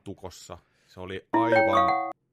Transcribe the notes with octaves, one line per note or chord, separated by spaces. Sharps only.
E4
C#5 G5
F5 C#6 D#6
F#5